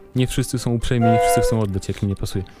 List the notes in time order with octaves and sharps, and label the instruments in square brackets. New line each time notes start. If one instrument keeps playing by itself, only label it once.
[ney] B4 [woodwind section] F5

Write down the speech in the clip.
nie wszyscy są uprzejmi, nie wszyscy chcą oddać, jak im nie pasuje.